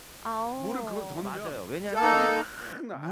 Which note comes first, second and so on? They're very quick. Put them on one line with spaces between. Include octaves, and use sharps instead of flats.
A4 A#3 D#4